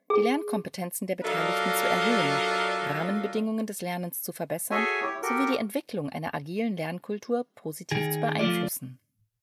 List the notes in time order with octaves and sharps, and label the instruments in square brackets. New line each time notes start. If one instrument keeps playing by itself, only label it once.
[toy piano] G#4
[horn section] F#3 D4 F4 A4 A#4 D#5
[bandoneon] F#4 G#4 A4 C#5 E5 G#5
E4 G4 C#5
F#4 G4 A4 A#4
[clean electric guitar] D#3 G#4
F3 A3 F4 D5